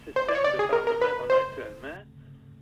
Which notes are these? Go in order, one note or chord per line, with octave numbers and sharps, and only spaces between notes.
C5
D5
C#5
D5
G#4
A#4
A#4
B4
C5